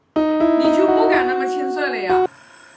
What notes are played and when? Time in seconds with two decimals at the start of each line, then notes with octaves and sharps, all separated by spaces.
0.16 D#4
0.40 E4
0.64 D#4
0.88 F#4
1.13 F#4
2.09 F#4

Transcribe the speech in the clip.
你就不敢那么轻率了呀。